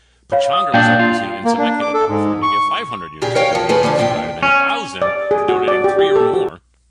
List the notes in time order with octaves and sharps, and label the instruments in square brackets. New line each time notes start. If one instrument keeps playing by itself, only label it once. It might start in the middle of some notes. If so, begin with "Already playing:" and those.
[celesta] C#5 F5
D#6
[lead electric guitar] A#2 D4 [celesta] F5 G5 G6
[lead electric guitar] F4
[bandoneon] A#3
D4
D6
A4
G#2
C#6
[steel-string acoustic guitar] A#2 C#3 G4 G#4
A#4 C#5 F5 G5
F3 A#4
A3 F4 G#4 B4
D3 F3 A3 D4
A2 A#3 F4 E5 G5
[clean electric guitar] C#4
[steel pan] D5
G#4
F#4
D5
G4
G4
A4
F#4